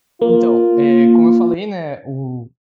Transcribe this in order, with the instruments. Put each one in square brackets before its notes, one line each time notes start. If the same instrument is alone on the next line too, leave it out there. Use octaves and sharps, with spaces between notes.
[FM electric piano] A#3 [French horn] F4